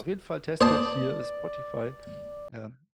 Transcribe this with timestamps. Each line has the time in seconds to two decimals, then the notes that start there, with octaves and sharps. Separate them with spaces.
0.61 C5 D5 D#5 A5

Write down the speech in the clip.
auf jeden Fall testet hier Spotify, äh,